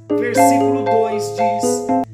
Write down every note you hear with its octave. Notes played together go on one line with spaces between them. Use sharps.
D4 G#4
C#4 C5 F5 A5
G#4
C5 F5 A5
G#4
C5 F5 A5
B3 G#4
C4 F5 A5